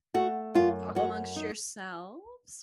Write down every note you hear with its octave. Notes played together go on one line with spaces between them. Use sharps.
A3 F#4
F#2 F4
F#2 F#4
D#4